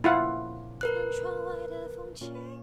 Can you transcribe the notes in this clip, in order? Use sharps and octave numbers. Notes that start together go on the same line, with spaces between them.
E4 F4 F#5
A#4 B4 F#6